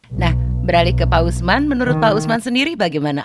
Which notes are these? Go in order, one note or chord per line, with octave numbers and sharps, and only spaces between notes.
B1
B1
D#3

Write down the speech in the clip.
Nah, beralih ke Pak Usman, menurut Pak Usman sendiri bagaimana?